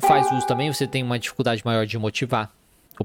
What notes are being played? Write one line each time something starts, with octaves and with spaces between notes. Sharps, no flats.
G4 B4 G5 G#5